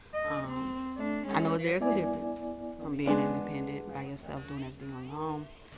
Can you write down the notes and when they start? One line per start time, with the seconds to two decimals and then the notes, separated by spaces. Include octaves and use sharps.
0.14 D#5
0.48 C4
0.96 A3 D4
1.27 G#3 C#4
1.81 B3 E4 D5 G#5
3.06 G#3 B3 D4 G#4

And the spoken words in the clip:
Um, I know there's a difference from being independent by yourself, doing everything on your own,